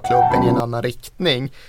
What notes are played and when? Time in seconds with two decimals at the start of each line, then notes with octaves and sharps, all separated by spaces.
0.04 F#5
0.14 G5
0.22 A5
0.30 C#2 B2 F#3 B3 B5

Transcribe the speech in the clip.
klubben i en annan riktning.